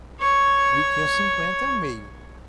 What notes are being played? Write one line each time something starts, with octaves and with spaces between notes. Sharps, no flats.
C#5 C#6